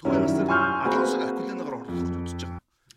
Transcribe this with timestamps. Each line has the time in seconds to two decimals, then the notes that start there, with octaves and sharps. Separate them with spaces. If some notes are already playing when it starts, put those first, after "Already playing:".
0.05 F#2 D#3 F#3 G3 C#4 E4
0.48 G#5 C6 C#6 E6 F6 G6
0.84 A#3 C4 F#4 G#4 B4
1.88 F2